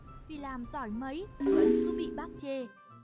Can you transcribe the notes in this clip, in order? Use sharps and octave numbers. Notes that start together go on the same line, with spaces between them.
C#4
G4
E4
G#4
B3